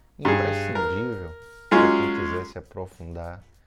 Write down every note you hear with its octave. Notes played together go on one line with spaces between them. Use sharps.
G2 G#4
A#4
F#3 G#3 C#4 F4 G#4